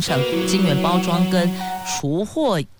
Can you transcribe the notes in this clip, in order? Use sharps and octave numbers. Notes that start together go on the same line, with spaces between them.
A#3 F#4 B4
F#3 E4
C#5
F#5 A#5